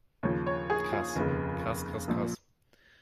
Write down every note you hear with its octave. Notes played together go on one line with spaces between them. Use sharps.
D#2 C#3 F3 C#5
C#5
G#4
F4
F1 D#2 C#3
A#1 A#2 F3